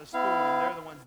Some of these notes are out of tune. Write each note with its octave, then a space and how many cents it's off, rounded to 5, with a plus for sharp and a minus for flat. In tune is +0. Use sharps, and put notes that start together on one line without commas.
B3 +45 E4 +0 F5 -15